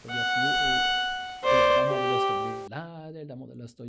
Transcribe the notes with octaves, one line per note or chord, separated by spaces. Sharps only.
F#5
C5 D5
G4